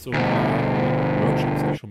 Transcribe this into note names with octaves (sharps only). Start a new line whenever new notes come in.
D2 B2